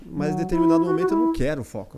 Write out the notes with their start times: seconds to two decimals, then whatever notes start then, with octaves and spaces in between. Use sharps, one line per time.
0.17 F#3
0.51 E4
0.85 F#4
0.99 F#4
1.09 E4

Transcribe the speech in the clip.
mas em determinado momento eu não quero foco,